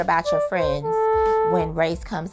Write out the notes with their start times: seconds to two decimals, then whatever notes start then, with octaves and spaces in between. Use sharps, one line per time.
0.26 D5
0.55 C5
0.85 A4